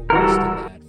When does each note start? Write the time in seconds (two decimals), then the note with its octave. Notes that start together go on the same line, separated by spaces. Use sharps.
0.10 A#4
0.13 E3
0.15 F#4
0.18 G3
0.20 A4